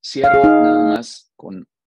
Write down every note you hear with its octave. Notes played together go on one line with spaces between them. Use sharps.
F5
G#4
D#4